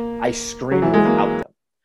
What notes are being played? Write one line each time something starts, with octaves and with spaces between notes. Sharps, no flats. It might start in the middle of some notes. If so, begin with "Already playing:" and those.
Already playing: A#3
F#3
E3
G#3
A#3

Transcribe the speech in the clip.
I screen without them.